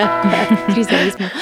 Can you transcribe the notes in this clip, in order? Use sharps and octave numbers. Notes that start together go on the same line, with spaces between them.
B2 E4
E4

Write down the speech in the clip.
cristianismo.